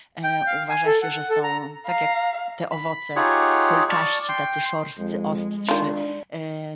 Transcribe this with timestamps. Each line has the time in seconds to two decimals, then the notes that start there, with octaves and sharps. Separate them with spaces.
0.24 G5
0.47 F5
0.70 G#5
0.86 A4
1.02 F#5
1.30 A4
1.43 A#5
1.86 F5 A#5
2.72 B5
3.16 D#4 F4 G4 G#4 C#5 F#5
3.89 D5 A5 C#6 F6
4.29 G5 C6
4.98 F2 G#3
5.69 D#3 D4 F4